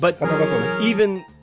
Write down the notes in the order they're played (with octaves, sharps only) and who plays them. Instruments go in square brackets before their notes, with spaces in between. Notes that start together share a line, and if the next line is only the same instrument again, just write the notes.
[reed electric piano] E3 F#3 [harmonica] C#4 F6 [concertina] G#4 [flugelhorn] A#4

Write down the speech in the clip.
But 肩パッドね。even